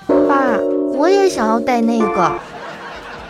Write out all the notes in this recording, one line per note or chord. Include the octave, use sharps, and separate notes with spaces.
D4 F#4 A#4 C5 C#5 E5
F4 A4 F#5 A5 C6 D6